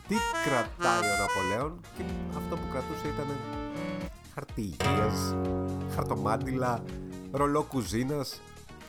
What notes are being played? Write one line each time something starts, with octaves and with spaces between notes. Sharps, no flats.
A#4
E4
F3
F5
B4
D#2 F3 G3 F#4
A4
A2
D4
E3 F#3 C#5
F#2 C#3